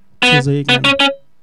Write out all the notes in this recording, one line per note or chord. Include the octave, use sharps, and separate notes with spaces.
B3
B3
C#4
C#4